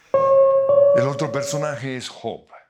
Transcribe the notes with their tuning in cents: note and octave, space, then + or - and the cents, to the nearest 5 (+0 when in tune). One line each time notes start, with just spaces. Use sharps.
C#5 -35
C#5 +40